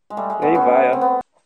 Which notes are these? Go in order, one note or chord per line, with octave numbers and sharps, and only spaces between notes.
G#3
G3 A3
G#3
A3 B3
B3 C#4
C4
B3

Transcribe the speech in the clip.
E aí vai, ó.